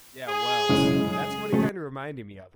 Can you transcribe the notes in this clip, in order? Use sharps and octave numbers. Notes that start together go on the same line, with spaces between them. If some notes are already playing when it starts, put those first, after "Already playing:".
G#4
F#2 C#3 G#3 C#4 E4
G#4
C#3 F#3 A3